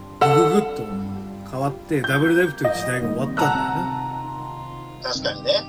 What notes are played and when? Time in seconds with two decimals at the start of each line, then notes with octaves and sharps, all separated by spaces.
0.21 A4 F#5
2.04 G6
2.64 D#5
3.37 F#5 A5 A#5 E6 F#6